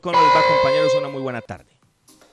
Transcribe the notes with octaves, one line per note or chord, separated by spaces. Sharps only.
C5 B5